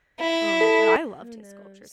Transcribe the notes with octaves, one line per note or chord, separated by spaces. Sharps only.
E4
A4 B6